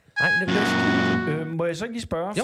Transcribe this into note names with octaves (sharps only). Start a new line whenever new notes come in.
G#5
F#2 A#2 F#4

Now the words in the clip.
Nej, men det, det var skide hyggeligt. Øh, må jeg så ikke lige spørge, Jo.